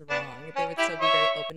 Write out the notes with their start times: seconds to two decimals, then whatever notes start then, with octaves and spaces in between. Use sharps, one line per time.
0.10 B3 D4
0.56 C#4
0.78 E4 G4
1.01 C#5 E5